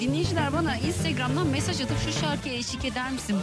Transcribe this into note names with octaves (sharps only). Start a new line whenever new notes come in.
D3
G2
D3 A#3 D4
F2 A#3 D4
F2 A3 C4
F2 F3 A3
G2 D#3 G3
D3
D3
G2
A2 F3 A3
A2
A2
A2
D3 F3 A3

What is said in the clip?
Dinleyiciler bana Instagram'dan mesaj atıp şu şarkıya eşlik eder misin?